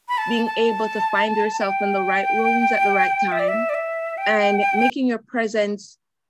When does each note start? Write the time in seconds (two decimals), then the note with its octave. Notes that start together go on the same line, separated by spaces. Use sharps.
0.08 B5
0.18 A5
0.46 A5
1.60 G5
3.32 E5
3.39 D5
3.48 E5
3.69 D5
3.74 E5
4.18 G5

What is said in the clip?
being able to find yourself in the right rooms at the right time and making your presence